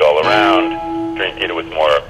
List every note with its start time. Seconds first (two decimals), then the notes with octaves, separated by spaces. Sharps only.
0.23 E4 G#5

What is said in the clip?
all around. Dream Theater was more